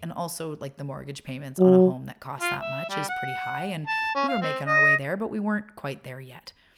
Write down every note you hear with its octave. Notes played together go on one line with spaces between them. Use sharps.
F#3
F4
E5
G3
F#5
A5
C#4
F5
C4
D#5